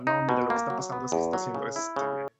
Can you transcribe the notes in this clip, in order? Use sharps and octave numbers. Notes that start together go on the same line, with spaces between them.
D#4
B2
A#3
F#3
B3
E2
F#3
C#3
E4
C#3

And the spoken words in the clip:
No, mira, lo que está pasando es que está haciendo este.